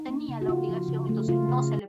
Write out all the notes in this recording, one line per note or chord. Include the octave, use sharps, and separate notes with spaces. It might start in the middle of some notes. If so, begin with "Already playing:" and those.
Already playing: D#4
A#3
C#3
F#4
C#3 F4
F3
C#3
A3
C#3 F4
C#3